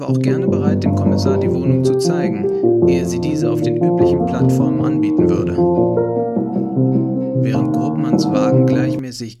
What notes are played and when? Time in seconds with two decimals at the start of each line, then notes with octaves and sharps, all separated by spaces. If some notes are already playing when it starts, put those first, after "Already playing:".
0.08 C3
0.27 G3
0.48 G1
0.67 G1
0.86 G2
1.06 G1
1.26 G3
1.45 F2
1.65 C3
1.85 G4
2.04 F3
2.24 C2
2.43 G4
2.63 A#2
2.82 F2
3.02 F4
3.22 D#3
3.42 A#2
3.62 A#2
3.81 F3
4.00 F2
4.20 A#3
4.40 C3
4.59 D#2
4.79 D#2
4.99 D#3
5.18 F2
5.38 F2
5.58 F3
5.77 A#2
5.97 A#4
6.16 A#3
6.36 C2
6.56 C2
6.76 C3
6.95 C2
7.14 C4
7.35 C3
7.54 D#2
7.74 A#3
7.93 D#3
8.13 C2
8.33 C4
8.52 C3
8.72 D#2